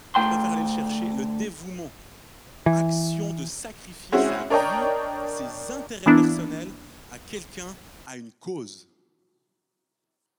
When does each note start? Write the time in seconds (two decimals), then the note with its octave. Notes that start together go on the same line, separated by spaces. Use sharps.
0.15 D2 A3 G5 C6
2.66 E3
4.12 G#3 C4 C#4 E4 F#4
4.50 D4 A#4 C#5 D#5 G5 A#5
6.06 E3 A#3 B3 D4 E4